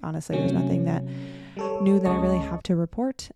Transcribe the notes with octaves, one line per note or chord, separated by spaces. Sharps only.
C3 F#3 A3 C#4
G3 A4 C#5
C#2 G#3 C#4 D#5 A5 C#6